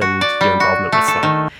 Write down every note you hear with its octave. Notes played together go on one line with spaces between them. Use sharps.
F#4
D5
G3
F#4
A3
A4
D#3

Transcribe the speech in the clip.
and your involvement with Slam?